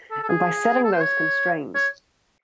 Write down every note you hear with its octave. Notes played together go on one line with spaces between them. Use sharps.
A4
A4
G#4
A4
C5
C#5
C#5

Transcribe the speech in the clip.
And by setting those constraints,